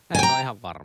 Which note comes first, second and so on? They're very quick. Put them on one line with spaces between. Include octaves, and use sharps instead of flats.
G#5 G5 A#5